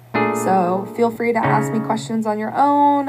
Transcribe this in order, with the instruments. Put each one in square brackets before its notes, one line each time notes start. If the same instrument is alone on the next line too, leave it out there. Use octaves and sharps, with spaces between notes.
[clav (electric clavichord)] A#2 A3 D4 G#4
C#3 C#4 D#4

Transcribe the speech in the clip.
So feel free to ask me questions on your own.